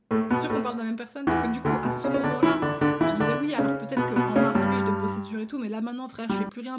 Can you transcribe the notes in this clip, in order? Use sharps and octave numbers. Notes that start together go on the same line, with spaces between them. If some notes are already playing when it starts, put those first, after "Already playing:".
A2 A3
B2 B3
A2 A3
E2 E3
D2 D3
B2 B3
C#3 C#4
C#4
D3 D4
E3 E4
D3 D4
D3 D4
E3 E4
D3 D4
C#3 C#4
B2 B3
B2 B3
C#3 C#4
G2 G3
G3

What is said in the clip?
sûr qu'on parle de la même personne? Parce que du coup à ce moment là je disais oui, alors peut-être qu'en mars, oui, je dois bosser dur et tout, mais là maintenant, frère, je fais plus rien.